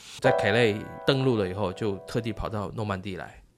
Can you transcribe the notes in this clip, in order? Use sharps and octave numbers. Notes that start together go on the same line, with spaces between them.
B4 C#5 D5 E5 F#5 G5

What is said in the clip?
在凯雷登陆了以后，就特地跑到诺曼底来。